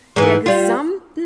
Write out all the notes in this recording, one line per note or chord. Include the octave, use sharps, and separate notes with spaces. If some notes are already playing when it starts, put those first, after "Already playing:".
G#2 E3
G3 F4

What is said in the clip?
der gesamten